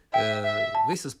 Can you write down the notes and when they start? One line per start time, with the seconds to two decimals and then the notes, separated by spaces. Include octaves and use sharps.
0.13 E5 G5
0.44 E5
0.75 A5